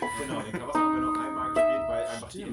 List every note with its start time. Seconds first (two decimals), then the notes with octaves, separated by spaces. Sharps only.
0.02 B5
0.75 D#4
1.56 E5